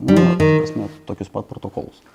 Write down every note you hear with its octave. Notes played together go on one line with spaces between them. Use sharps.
G3
F3
D#3